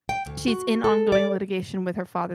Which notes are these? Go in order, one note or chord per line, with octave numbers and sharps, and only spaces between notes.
G5
D2
F#4
A4
D5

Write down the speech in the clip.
she's in ongoing litigation with her father.